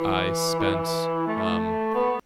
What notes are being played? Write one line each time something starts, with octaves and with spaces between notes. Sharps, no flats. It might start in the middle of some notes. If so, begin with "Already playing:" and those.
Already playing: E3
E3
A3
B3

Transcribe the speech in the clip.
I spent um,